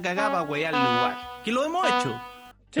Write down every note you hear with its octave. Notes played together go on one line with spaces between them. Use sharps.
C#4
B3
B3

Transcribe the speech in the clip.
cagada para wearlo igual. Que lo hemos hecho. Sí.